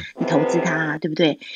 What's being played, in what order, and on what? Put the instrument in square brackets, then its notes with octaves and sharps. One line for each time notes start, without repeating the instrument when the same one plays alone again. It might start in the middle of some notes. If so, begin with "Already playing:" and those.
[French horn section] F2 A2 C3 E3 B3 C4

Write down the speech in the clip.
你投资它啊，对不对？